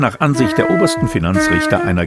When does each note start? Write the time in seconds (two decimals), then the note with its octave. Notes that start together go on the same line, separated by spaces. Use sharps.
0.34 E4
0.43 D#4
0.52 E4
1.34 D#4
1.76 F4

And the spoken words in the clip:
nach Ansicht der obersten Finanzrichter einer